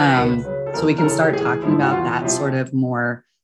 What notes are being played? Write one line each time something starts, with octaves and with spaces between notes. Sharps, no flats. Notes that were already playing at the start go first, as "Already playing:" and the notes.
Already playing: B4
C#2
C#3 F#3
A4
E2 A#4
A#4
C#3 E3 A4
G4
A1 G#4
G#2 F3 E4
F#4
E2 F4
C3 F3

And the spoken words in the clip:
Um, so we can start talking about that sort of more